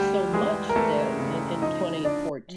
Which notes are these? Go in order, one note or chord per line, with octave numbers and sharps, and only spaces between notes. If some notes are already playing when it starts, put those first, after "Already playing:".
Already playing: D2 G3 G4
E3 G#3 G#4
A#4
E3 A3 A4
C#3
F3 D#4 D#5
D4 D5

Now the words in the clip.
so much then in, in 2014,